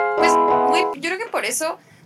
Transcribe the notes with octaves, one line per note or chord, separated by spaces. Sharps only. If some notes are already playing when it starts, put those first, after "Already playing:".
Already playing: G#4 C5 F5
G#3 B3 E4
G#3 B3 E4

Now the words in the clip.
Pues, güey, yo creo que por eso